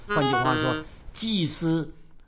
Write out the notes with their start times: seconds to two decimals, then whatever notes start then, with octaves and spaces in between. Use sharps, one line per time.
0.10 G#3
0.21 G#4
0.33 F#4
0.45 D#3